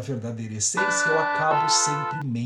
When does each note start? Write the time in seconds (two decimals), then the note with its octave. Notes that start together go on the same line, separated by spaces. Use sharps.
0.77 D4 B4 A5 D6
1.51 F4 A4 A5